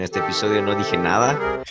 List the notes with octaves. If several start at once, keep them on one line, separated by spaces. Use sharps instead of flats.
D#3 G4 A4
C3
G3
C3
D#3
C3
G3 A4 B4
C3 G#4 A#4